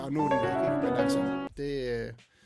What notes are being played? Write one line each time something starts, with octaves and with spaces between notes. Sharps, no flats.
G3 A5
C#5
C#3 F#4
E4
C#3 D4
B3
C#3
C#4
F#3